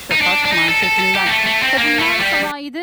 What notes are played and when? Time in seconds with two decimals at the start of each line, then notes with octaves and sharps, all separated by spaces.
0.11 D#4
0.21 D4
0.45 D4
0.52 D#4
0.68 A4
0.83 A4
0.99 A4
1.15 G4
1.26 A#3
1.30 A3
1.46 A3
1.63 C4
1.78 A#3
1.99 A3
2.20 G3